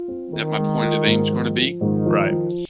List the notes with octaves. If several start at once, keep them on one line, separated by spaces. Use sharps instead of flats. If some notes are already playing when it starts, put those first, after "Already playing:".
Already playing: F4
C4
D#3 A#4
G#3
F4
G#2
F3
F3
G#2 D#3
F3
F3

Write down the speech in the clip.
that my point of aim is going to be. Right.